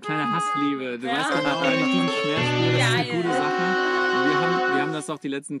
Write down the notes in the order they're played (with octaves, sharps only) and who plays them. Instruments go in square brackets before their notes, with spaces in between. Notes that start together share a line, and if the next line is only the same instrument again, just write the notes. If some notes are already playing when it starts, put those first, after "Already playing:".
[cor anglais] G#4
[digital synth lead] C5
[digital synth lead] C4 [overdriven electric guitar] C#5
[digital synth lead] A4
[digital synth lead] B2 [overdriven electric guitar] D4
[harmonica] C4 F#4 F#5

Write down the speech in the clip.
kleine Hassliebe. Du Ja. weißt genau, wenn ich diesen Schmerz spüre, das ist eine Geil. gute Sache. Und wir haben, wir haben das auch die letzten